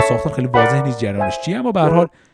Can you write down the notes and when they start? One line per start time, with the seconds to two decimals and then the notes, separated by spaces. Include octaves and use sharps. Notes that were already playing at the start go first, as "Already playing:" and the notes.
Already playing: A4 C#5 E5 A5
0.54 A#4 D5 F#5 B5
1.18 C5 E5 G#5
1.83 E4 G#4 B4